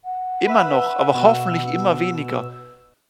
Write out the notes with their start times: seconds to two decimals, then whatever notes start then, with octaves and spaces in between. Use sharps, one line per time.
0.05 F#5
0.47 B4 E5 E6
1.14 B2 E6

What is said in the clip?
immer noch, aber hoffentlich immer weniger.